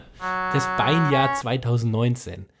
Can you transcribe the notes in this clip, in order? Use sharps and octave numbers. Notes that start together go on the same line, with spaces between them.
F#3
C#4